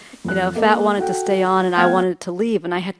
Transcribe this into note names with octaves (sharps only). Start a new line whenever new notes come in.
F2 F#6
A#3 A4 A#4 D#5
F#4 A4 F#5 G5
A3 B3 F#5 G5 F6 G#6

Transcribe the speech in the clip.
you know, fat wanted to stay on and I wanted to leave, and I had